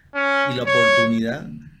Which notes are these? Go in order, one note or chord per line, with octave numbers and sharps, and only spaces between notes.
C#4
C#5